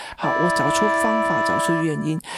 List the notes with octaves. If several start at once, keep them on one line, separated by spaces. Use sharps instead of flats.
E4 D5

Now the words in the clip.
好，我找出方法，找出原因，